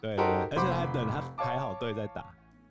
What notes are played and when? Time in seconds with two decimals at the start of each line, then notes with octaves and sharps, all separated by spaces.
0.17 D#4 F#4 G4 A4 A#4 C5
0.56 F1 C5 F#5 B5 D6
1.38 C#5 F5 A5 D6